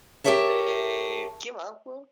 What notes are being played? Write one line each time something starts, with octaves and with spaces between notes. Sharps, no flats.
G4 G#4 A#4 C#5 E5 A5